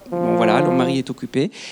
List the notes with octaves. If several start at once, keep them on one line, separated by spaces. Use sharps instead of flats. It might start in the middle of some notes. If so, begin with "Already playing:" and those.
F3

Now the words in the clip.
Bon voilà, alors Marie est occupée.